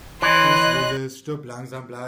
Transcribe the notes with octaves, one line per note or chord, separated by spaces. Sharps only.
E3 C#5 D#5 C6 F#6